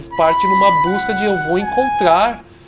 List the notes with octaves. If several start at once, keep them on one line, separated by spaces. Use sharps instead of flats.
B5
F#5
F#5
G#5